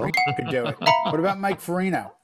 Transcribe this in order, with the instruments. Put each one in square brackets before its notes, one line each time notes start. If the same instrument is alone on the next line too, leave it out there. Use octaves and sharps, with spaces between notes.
[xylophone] F#5 C7
E5 F5 A#5 B5 C#7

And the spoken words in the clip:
Farina could do it. What about Mike Farino?